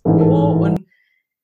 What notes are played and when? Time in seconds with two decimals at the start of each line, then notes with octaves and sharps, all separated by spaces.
0.05 A1 G#2 E3 A4
0.13 G#4
0.21 A4
0.55 E3